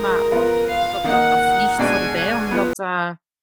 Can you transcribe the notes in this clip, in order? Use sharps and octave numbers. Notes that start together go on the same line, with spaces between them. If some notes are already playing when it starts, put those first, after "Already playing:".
Already playing: F3 G#3 D#4 A#4
F3 B3 F4 B4
F5
D#3 A#3 D#4 F#5
B2 G#3 D4 F#4 D5 G#5
F3 B3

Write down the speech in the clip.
maar dat, dat, dat vliegt voorbij, omdat dat...